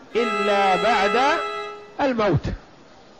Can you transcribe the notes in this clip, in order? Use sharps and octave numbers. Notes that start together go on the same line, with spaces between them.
G#4 E5